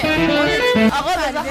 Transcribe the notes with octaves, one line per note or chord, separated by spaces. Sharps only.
D#4
E3
D4
A4
B4
A3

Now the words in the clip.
اوکی،. خودتی. آقا بذار خریده ای.